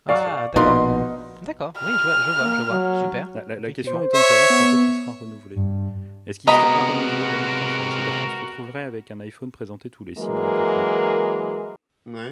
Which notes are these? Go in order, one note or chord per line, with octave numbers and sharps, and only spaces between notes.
D5 F5 C#6
A#1 B2 D4 D#4 F4 A#4 C6
F6
A#3
F#3
C5
C#5 E5
B3
G2
C3 G#3 B3 F#4 A#4 D#5 A#5 B5
E3 F#3 G#3 A#3 A#4